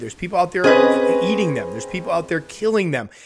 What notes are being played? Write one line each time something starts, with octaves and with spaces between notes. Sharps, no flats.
C4 C#4 G#4 B4 D#5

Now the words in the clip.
There's people out there eating them. There's people out there killing them.